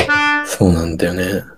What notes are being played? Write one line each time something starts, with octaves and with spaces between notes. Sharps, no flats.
D4